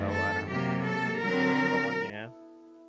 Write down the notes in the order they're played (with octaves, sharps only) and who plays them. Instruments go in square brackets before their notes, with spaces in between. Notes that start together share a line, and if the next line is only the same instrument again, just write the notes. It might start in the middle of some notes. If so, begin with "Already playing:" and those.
Already playing: [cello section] F#2 D#3 A3 C4
A4
C3 F#3 A#3 G4
A4
D3 F#3 C4 A#4